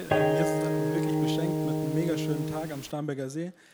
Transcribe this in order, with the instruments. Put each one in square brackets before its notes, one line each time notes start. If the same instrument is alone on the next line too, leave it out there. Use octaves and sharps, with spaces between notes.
[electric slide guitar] D#3 G#4 C#5 D#5 G5